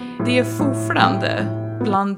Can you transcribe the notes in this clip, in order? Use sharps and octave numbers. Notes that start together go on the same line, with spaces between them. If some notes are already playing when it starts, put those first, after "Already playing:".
Already playing: B3
A2
A2
A2 G5
A2
B3